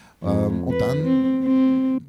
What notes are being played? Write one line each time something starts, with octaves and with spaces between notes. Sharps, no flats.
F2
B4
C4
C4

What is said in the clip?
Ähm, und dann